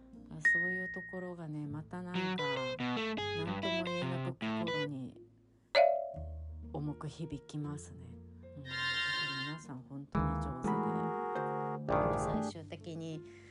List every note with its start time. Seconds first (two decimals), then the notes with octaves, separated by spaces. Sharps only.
0.45 A#6
2.15 F#3
2.39 B4
2.57 C5
2.80 B2
2.97 A3
3.18 G#4
3.47 G2
3.63 E4
3.87 C5
4.02 C3
4.42 A2
4.68 B4
5.75 C#5 D5 E5 F5
8.70 C6 F6 G6 A6 A#6
10.15 D2 D#3 E3 G#3 A#3
10.64 E2 A2 G#3 F#4 G#4 A#4 B5
11.35 D2 C5
11.89 A#1 G2 D#3 D4 G4 G#4
12.34 A3